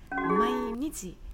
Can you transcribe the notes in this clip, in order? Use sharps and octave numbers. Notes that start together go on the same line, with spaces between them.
C#4
F#4
D#4
G#4
E4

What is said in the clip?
毎日